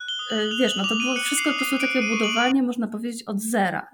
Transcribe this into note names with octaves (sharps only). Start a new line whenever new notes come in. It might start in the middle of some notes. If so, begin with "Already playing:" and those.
Already playing: F#6
G7
D#6
F#7
F#6 F7
F#7
D6 F7
D#7
F#6 C#7
C7
D#6
C7
F#6 D7
D#7
C#6
F#7
F#7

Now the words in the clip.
wiesz, no to było wszystko po prostu takie budowanie, można powiedzieć, od zera.